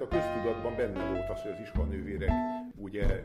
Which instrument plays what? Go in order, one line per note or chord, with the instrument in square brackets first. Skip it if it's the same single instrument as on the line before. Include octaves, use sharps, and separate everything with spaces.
[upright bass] F#1 [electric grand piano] F4 D#5 G5
[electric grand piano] C#4 E4
E5
[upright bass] D2
[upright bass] B3 [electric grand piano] E5 A5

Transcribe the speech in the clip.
a köztudatban benne volt az, hogy az iskolanővérek ugye